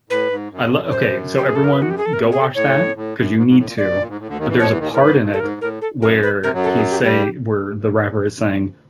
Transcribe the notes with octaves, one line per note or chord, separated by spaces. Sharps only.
A2 B4
G#2
F#2
F2
F#2
F2
F#2 C5
G4
G#4
A4
A#4
B4
F#4
G4
G#4
A4
C3 A#4
G#4
A4
A2 C#5
A2
F#2
G#2
G#2
A2
A#2
A#2 D5
B2
A#2
G#2
A2
D2 D3
D#2 D#3
E2 E3
F2 F3 C#5
E2 E3
D#2 D#3
A2 A#4
G#2 B4
G2
A4
G#2 A#4
A2 A#4
A4
F#2 A#4
B4
C3 A#4
F#2 F#3
A4
G#4
G4
G2 G3 G4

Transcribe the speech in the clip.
I lo- okay, so everyone go watch that because you need to. But there's a part in it where he's saying, where the rapper is saying,